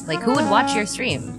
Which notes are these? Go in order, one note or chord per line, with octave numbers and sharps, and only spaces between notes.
F4
A#3
A4
D#4
C#4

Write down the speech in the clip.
Like, who would watch your stream?